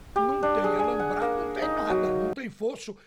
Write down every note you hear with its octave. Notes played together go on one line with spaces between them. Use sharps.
G4
D4
G#4
G#5
F#5
A#3
D#4
F#3